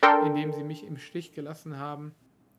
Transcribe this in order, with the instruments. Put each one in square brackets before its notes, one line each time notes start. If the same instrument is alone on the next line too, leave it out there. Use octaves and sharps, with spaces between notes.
[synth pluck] D4 A4 A#4 G5 C6